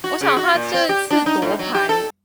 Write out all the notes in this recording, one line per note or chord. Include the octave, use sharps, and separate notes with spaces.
F#4
C#3
F#4
A#2
C4
G4
D4
D#4
A2
F#3
G4
A4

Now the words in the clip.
我想他这次夺牌